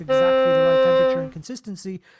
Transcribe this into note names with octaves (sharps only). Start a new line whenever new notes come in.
C4